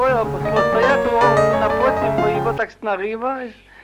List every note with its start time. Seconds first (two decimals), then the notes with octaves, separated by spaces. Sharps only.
0.08 D2
0.24 C#3
0.40 D2
0.45 D#5
0.56 A#3 D5
0.72 F#3
0.82 C5
0.88 A#3 C#5
1.05 A#3
1.21 C#3 D5
1.37 A3 D#5
1.53 F#2 C#5
1.69 A3 D5
1.80 D5
1.86 F#2 D#5
1.97 D#5
2.02 C#3 E5
2.18 F3 F5
2.34 C#3 G5